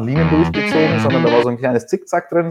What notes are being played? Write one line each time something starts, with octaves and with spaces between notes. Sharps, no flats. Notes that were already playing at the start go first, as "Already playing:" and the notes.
E2
G#3
A3 C#4
A2
E3
D4 A#4